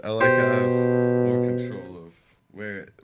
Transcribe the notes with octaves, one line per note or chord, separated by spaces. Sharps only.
B2 G4 C5